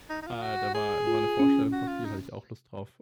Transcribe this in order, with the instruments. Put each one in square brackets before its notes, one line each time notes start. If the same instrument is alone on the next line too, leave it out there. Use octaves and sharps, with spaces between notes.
[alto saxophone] D#4
D#4
F4
F#4
G#4
[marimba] F4
C#4
[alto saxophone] F#4
F4
D#4